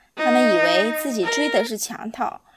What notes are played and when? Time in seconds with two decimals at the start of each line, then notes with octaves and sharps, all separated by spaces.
0.18 D#4
1.23 A#4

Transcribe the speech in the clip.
他们以为自己追的是强盗，